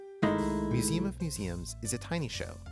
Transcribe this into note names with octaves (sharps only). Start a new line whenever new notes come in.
D#3 G#3 A3 D#4 E4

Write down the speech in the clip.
Museum of Museums is a tiny show